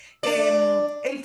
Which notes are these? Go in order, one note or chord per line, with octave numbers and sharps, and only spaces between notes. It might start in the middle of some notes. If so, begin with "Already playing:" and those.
D4 D5